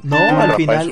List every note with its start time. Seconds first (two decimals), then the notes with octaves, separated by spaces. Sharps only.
0.12 D4 A5
0.29 D#3
0.37 A5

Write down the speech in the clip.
No, al final,